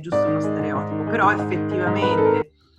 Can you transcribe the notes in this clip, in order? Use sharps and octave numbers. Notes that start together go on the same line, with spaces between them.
G#2 D5
D#3
G#3
G#2
G#2
D#3
G#3
G#2
G#2
D#3
G#3
G#2
G#2 B4
A#4
D#3 A4
A#4